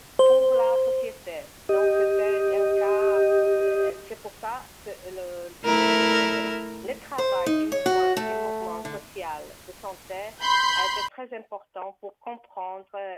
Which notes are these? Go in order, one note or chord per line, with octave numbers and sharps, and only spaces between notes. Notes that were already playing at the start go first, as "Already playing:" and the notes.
C5
G4 D#5
A3 E4 A#4
C5
D#4
C#5
F#4
A3
D3
B5 C6 G6